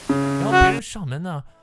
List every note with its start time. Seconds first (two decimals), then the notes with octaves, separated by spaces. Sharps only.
0.09 C#3
0.53 F#4